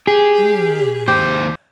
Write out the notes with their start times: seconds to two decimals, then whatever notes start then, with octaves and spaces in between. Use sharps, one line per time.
0.07 G4 G#4
1.08 D#2 G4 C5